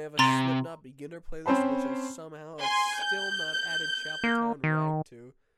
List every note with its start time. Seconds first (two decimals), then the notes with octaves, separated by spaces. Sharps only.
0.19 C3 A#5 C6 A6
1.46 C4 C#4 C5 A5 B5
2.62 G#5 C6
2.98 G6
4.24 A#3
4.64 D#3